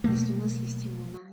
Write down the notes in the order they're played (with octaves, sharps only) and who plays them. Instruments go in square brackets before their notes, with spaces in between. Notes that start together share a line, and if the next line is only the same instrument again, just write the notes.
[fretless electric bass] B2 F#3 A3 A#3